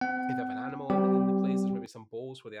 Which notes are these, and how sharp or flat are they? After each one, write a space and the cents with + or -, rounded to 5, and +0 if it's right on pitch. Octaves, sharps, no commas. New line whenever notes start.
C4 -35 F#5 +30
G3 -20 C4 -35 G4 +0